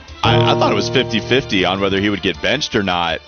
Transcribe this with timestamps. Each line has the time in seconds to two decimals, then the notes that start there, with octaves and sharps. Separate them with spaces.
0.25 A#2 D#3 A#4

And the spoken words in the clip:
I, I thought it was 50-50 on whether he would get benched or not.